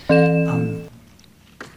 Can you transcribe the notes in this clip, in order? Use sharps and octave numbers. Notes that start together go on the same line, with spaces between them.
E3 A4 E7